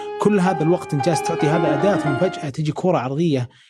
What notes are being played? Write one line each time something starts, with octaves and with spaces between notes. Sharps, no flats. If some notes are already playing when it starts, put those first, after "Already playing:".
Already playing: G#4 G#5
G4 G5
G4 G5
G#4 G#5
G#4 G#5
F#4 F#5
F4 F5
D#4 D#5
D4 D5
D#4 D#5
F4 F5